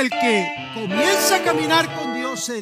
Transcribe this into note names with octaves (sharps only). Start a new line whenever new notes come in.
D4 F5
C3
A3 D4 E4 F#4 D5
B1 C#3 E3 A#4
E5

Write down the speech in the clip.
el que comienza a caminar con Dios se